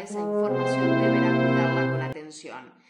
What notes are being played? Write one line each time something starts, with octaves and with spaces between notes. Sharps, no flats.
G#3
C3 G#3 B3 C4 C5
A#3 E4